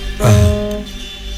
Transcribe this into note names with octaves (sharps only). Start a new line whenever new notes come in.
G#3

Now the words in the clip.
Ajá.